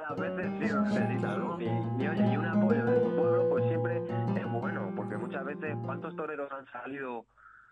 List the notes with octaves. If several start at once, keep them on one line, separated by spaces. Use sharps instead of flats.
D#3
F#3
F#2
D#3 G3
F#2 A3
G#3
F#2
G#3
A#2 G3
F3
G3
F3
F3
A#2
A#2
F3 G3
A#2 G#3
G3
F3
A#2 G#3
A#2 A#3
F3 B3
A#3
F3 B3
A#2
F3
A#2
A#2
F3
A#2 F#3
F3 G3
F#3
A#2
A#2 G3
F3
A#2
F3
F3
F3
A#2
F3
F3